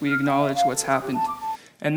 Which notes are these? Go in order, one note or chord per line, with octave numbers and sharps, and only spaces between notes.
F6
G5
E5
F5
A4
D#6
G4
A5
D6
A5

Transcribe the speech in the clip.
we acknowledge what's happened. And